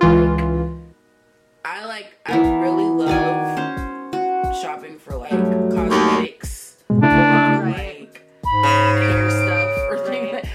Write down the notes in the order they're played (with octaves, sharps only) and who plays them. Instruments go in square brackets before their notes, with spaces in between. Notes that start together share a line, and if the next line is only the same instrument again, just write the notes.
[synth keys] C#2 E3 F4
[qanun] E3 B3 A#4
D#3 F#4 D5 G#5
C#4 C5
F#4
[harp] G2 F#3 A3
[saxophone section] D#2
[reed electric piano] G#2 B2 G#3
[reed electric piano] C#3 A3 E4 [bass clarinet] D4
[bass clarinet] G#2 [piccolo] B5
[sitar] C#3
[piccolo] D7